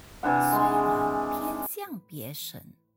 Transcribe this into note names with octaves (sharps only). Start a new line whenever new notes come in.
C3 E3 D4 F#5
G#3 C6